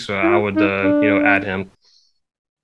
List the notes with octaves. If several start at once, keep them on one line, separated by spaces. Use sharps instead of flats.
E4
F4
D#4
D4